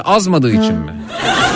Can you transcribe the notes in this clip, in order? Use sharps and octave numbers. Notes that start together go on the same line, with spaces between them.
A3